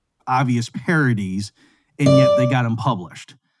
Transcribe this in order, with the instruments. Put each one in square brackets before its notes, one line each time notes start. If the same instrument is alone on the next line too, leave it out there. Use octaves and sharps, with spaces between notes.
[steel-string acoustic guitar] D5